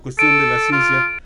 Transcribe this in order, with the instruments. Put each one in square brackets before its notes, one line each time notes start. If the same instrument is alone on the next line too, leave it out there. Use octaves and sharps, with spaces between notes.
[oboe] A4 [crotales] D7
[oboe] F4